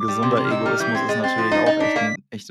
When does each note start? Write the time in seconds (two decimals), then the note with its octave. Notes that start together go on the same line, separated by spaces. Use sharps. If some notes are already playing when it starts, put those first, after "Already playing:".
Already playing: D6
0.08 G3
0.23 C3
0.37 C3
0.44 F6
0.51 D#4 E6
0.65 G3 F6
0.80 E3 G6
0.94 C4 G#6
1.08 G#3 A6
1.23 C4 A6
1.38 F3
1.51 D#4
1.66 D#4
1.80 D4 B6
1.96 A#3